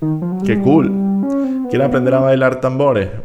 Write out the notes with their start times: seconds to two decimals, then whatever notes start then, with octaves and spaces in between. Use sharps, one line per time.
0.02 D#3
0.22 F3
0.32 F#3
0.42 G3
0.50 G#3
0.57 G3
1.23 C#4
1.44 C4
1.64 B3
2.05 C#4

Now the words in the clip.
qué cool. Quiere aprender a bailar tambores,